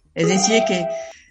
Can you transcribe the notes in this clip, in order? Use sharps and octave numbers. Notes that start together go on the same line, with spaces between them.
G#4
G5
F5
G5
E5